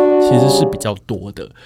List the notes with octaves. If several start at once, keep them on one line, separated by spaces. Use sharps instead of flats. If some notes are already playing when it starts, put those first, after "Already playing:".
Already playing: D4 F#4
C#3 G3